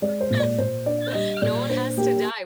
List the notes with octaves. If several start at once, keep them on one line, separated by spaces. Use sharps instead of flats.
G#3 D5
C5
A#2
D5
A#2 C5
D4 D5
G3 D#5
A#2 D5
D4 C5
A#3 G4